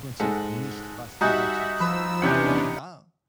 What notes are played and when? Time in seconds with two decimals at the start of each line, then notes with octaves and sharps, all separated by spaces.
0.20 G#2 G#3 A4 F#5
1.21 G3 D#4 F#4 E5 F#5 G#5
1.80 F3 B4 E6
2.22 E2 C3 B3 C#4 D4 G4 F#5